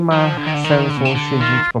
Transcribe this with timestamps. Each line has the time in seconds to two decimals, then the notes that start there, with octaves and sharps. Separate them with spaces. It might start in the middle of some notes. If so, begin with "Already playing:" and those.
0.12 F3
0.38 D3
0.47 D#3
0.54 D3
0.64 D#3
0.90 D3
0.97 B2
1.05 D3
1.15 D3
1.41 D#3 F4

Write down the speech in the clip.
ma sensu siedzieć po